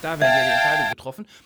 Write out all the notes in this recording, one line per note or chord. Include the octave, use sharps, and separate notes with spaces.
E5 F5 G5 A5 G#6